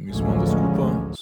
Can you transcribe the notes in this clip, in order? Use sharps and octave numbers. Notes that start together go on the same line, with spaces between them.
A1 D2 D3 F3 G#3 C#4